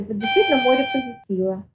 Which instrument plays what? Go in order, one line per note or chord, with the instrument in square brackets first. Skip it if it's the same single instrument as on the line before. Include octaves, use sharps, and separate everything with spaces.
[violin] G5